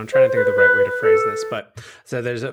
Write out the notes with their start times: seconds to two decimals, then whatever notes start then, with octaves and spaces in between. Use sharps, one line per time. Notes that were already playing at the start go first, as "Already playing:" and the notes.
0.14 C5
0.36 B4
0.57 B4
1.02 A4